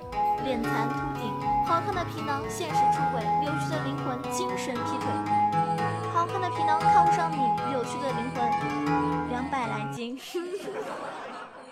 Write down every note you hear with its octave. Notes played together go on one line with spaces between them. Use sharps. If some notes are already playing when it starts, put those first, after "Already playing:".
Already playing: B3
G#3
D3
C#3 F#4
C#3
B3
G#3
A2 A4
A2
A3
F#3
E2 G#4
E2
G#3
C#3
B2 F#4
B2
B3
F#3
G#2 E4
G#2
G#3
E3
A2 F#4
A2
B3
G#3
E2 G#4
E2
G#3
B2
B3
E2 D5
G#3 C#5
D5
D3
C#5
E2 B4
E2
F#3
C#3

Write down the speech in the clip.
脸残秃顶。好看的皮囊现实出轨，有趣的灵魂精神劈腿。好看的皮囊看不上你，有趣的灵魂两百来斤。